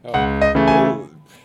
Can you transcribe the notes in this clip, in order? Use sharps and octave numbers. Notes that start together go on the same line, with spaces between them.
C#2 F#5
D#5
C#3 E3 A3
G#5